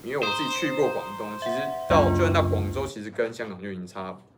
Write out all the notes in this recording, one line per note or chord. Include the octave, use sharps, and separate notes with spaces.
C5 A#5 D#6
E5 F#5
C#2 F#2 A#3 D4 F4